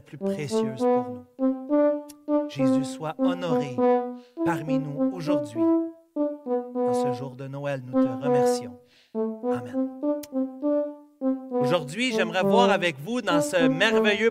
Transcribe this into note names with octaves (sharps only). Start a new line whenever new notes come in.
G3
A3
B3
C4
D4
D4
C4
C4
B3
B3
E4
C4
C4
D4
E4
D4
B3
B3
C4
B3
A3
B3
C4
D4
C4
D4
C4
B3
A3
G3
D4
C4
A3